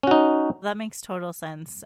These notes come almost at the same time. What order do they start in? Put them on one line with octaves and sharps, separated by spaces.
C#4 F#4 D#4